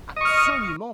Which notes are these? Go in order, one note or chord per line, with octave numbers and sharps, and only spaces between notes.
D#5 C#6 F6